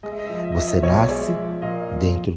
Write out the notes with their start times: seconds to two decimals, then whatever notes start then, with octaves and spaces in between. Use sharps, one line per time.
0.03 G#3 D#5
0.12 E5
0.19 D#5
0.27 F3 E5
0.35 D#5
0.44 E5
0.52 D#5
0.56 F3 E5
0.67 D#5
0.76 E5
0.82 B1 C#5 D#5
1.09 G#3 D5 E5
1.36 F3
1.62 A#2 D#5 F5
1.89 F3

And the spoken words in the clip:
Você nasce dentro